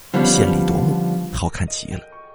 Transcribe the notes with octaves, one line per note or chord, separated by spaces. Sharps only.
D3 F3 G3 B3 C#4 D4